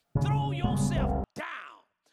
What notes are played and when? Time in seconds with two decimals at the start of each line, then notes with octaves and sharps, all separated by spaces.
0.15 C#3
0.64 C#3 G3 G#3 B3
0.95 F1 C2 F2